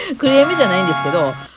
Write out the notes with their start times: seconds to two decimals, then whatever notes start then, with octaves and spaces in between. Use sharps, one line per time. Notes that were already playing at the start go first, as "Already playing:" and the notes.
0.26 C#3 E5 F5 G#5 C#6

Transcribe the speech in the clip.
クレームじゃないんですけど、